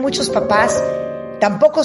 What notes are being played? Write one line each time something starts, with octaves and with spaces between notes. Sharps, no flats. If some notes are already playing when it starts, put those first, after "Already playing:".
D#2 D3 F3 A3 F#4
G4
C5
C#5
D5
D#5
D5
C5